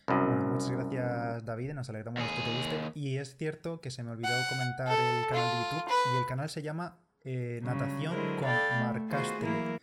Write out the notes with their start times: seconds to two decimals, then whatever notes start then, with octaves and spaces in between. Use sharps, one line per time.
0.08 C2 F#2
2.17 D#2 G#4
4.24 F#5
4.87 A4
5.34 F4
5.89 B4
7.61 G2 C#3 F#3
8.09 D3 F#3 G#3 E4 A#4 C5
8.44 A4 D5 F5 G5 B5 A6
8.75 A3
9.10 D#3 B3 F4 F#4 G#4 C5
9.41 E3 F#3 A#3 E4 A#4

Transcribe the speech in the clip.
Bueno, muchas gracias David, nos alegramos que te guste. Y es cierto que se me olvidó comentar el canal de YouTube y el canal se llama eh, natación con Marcastele.